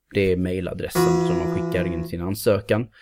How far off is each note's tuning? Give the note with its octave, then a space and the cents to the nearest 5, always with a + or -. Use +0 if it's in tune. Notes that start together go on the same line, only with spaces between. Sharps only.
E3 +35 F#4 -35 B4 -35